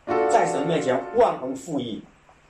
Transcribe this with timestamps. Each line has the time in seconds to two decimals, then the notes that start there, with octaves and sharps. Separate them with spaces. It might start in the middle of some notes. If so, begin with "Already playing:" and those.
0.07 D4 F4 F#4 A4